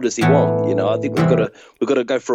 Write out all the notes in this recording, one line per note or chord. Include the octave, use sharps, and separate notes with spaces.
A2 E3 B3
E2 C3 E3 G3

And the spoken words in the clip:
does he want you know i think we've got to we've got to go for